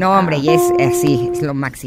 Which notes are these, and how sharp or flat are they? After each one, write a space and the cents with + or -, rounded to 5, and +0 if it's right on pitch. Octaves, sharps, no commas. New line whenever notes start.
F4 +15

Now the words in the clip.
No, hombre, Ah. y es así, es lo máximo.